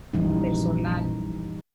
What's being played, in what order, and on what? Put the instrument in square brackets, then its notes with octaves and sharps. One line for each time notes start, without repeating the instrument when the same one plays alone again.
[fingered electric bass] A#1 F#2 [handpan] E3 G3 D#4